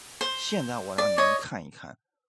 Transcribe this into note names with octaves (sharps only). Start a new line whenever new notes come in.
C5
D5
C#5 D#5